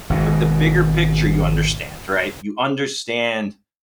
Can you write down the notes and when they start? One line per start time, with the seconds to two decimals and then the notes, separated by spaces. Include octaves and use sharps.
0.10 G#1 G#2 B2